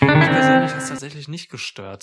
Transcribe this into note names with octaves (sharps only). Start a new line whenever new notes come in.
C#3
D4
D#3
E4
C4